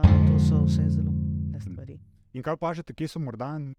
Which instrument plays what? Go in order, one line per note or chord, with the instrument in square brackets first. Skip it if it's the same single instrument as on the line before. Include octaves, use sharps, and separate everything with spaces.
[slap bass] F2 G#2 D3 F3